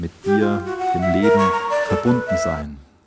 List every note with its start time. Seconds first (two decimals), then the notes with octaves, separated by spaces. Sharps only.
0.25 G4
0.40 F4
0.65 F#4
0.78 F#5
1.01 E5
1.22 A#4
1.38 C#6
1.52 A#5
1.70 D5
1.88 A4
2.06 B4
2.26 E5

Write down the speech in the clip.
mit dir, dem Leben verbunden sein,